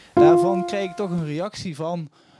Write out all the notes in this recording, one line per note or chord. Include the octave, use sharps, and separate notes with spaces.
F4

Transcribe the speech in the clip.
daarvan kreeg ik toch een reactie van